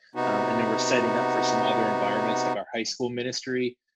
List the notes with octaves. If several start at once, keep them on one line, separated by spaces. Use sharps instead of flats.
C3 B3 D#4 F#4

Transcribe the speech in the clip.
Um, and then we're setting up for some other environments, like our high school ministry